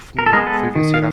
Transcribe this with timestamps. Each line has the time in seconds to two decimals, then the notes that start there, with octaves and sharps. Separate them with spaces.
0.19 A#4
0.26 A4
0.33 G#3 B3 G#4 A#4
0.47 A4 B4
0.76 D#3
0.94 F5